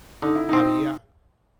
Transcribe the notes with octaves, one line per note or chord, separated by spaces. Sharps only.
D3 D#4
E4
C4 D#4